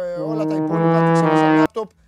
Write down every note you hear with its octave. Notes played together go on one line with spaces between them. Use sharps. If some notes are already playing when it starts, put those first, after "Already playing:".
D#3
E3
D#3